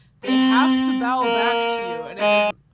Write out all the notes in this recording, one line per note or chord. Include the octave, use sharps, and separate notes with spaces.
C4
A#3
G#3